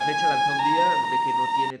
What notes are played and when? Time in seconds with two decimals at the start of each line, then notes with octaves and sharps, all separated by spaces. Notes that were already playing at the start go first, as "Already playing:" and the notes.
Already playing: G#5
0.59 A#5
1.08 A#5